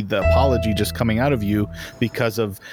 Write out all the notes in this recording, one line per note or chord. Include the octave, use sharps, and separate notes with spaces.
F#1 E2 E5